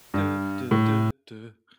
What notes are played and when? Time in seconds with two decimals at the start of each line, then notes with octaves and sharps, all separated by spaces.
0.14 G2
0.71 A2